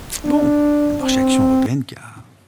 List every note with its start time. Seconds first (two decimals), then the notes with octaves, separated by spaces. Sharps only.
0.25 D4
1.01 C4